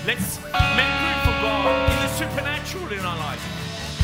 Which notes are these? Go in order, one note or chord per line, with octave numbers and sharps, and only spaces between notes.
G2 C#4 F#5
C5 E5 A#5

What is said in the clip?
Let's make room for God in the supernatural in our life.